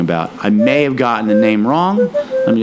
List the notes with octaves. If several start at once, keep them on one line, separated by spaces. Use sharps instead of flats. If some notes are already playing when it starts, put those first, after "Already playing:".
D5
C5
B4
D5
C5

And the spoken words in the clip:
about. I may have gotten the name wrong. Let me